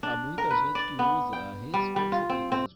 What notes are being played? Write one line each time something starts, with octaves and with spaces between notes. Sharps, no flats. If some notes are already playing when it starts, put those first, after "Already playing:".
D4
A#4
B4
D5
B3
G5
G3
G3
F4
C4
C4